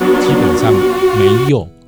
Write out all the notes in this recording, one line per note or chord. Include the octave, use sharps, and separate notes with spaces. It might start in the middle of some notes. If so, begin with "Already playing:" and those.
Already playing: F#3 B3 D4 F#4
F#4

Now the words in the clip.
基本上没有